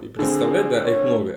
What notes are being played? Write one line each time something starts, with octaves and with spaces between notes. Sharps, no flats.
D3 C4 G#4
C#5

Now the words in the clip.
и представлять, да, их много.